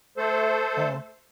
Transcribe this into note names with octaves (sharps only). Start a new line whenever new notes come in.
A3 A4 C5